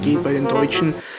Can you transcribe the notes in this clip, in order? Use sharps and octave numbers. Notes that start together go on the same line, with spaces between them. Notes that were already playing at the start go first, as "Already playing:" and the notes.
Already playing: A1 A2
F3 F#3
C4
A#3
A2 A3
F3 F#3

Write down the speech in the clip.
geht bei den Deutschen,